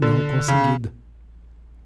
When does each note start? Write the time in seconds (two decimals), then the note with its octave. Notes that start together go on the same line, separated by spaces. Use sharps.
0.02 D3
0.48 C#3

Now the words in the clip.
não conseguida.